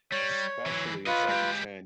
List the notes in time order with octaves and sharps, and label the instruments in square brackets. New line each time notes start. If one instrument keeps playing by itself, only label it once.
[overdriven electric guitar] G3 [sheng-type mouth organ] C#5
[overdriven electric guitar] E3 F#3
[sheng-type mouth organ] F4 B4 [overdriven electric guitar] C#5 D#5
[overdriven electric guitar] G#3 G4